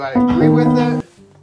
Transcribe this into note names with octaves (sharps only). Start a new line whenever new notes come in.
B3
D#3
B3